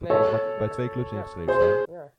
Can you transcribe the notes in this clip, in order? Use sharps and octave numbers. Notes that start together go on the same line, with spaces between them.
A4 C#5
G#4 C5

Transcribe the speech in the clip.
Nee, hij mag dat- maar bij twee clubs Ja, ingeschreven staan. Ja, ja.